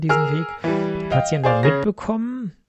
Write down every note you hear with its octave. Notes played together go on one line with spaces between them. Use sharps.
G#4 A#4 E6 F6
E3 G3
D#5 F5 G5
G#4 C5 D5 F5
C#3 C#5 A#6